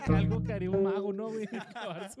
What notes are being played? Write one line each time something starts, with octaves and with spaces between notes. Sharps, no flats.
A#1 D#3
G3